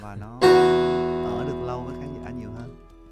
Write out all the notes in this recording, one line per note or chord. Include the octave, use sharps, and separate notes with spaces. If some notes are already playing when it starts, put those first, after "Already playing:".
E2 F#4 A#5